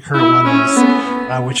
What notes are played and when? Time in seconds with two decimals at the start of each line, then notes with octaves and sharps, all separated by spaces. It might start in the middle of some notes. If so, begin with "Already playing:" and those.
0.14 E4
0.45 C#4
0.76 B3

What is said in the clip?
current one is, uh, which